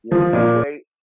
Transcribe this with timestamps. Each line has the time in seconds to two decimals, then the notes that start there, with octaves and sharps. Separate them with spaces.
0.11 F3
0.33 A#2